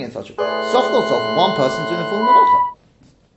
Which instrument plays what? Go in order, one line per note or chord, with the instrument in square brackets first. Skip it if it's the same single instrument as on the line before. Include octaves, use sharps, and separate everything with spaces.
[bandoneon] A2 C6 F#6 [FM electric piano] G#4 B4 D5
[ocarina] B5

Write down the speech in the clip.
it in such a way. Sof sof, one person's doing the full malacha.